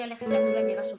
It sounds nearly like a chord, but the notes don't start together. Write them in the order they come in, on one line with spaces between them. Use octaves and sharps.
B3 A3 C#5